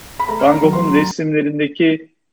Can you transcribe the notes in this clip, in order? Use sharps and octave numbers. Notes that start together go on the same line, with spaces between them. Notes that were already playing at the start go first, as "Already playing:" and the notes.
B5
A3 A#5
A#5
F#3
C6
A#5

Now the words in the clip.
Van Gogh'un resimlerindeki